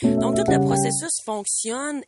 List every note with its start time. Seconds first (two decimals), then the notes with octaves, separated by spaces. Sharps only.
0.02 B2 A3 C#4
0.17 E5
0.33 E5
0.48 C#3 G3 C#4 F#5
0.70 G5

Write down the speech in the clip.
Donc, tout le processus fonctionne.